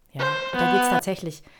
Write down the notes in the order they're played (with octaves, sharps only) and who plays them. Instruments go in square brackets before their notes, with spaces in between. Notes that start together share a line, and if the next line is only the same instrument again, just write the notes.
[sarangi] C5
B3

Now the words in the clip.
Ja, und da geht es tatsächlich